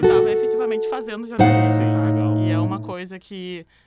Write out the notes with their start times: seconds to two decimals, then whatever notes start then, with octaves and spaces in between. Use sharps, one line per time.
0.03 F#4 A4
1.39 A2 D#4 C5 F5 F#5